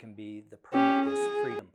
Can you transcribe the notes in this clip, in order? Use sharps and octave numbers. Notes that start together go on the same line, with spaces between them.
C#4 G4
G#4